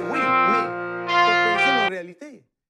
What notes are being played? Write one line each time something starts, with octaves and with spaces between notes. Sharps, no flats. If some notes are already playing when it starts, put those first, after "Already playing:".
Already playing: A#2 F3
C4
F4
G4